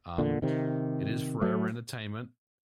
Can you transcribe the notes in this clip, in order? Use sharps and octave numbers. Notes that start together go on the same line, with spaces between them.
A#2 D3
C3 D#3
F#3 A3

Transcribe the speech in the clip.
Um, it is Forever Entertainment,